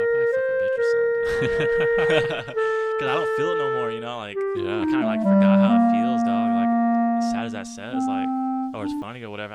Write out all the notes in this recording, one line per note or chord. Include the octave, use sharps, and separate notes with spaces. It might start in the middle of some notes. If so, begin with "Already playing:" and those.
Already playing: A#4
C5
A#4
A4
G4
F4
D#4
A3
G3
A#3
C4
D4